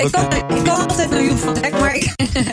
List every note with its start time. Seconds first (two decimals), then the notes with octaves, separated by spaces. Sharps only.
0.19 C#3
0.49 E3 A#3
0.80 C#3
1.11 E3 A#3
1.43 D#3
1.73 G3 C#4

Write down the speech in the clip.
Ik kan, ik kan altijd naar Joep van Dijk, maar ik,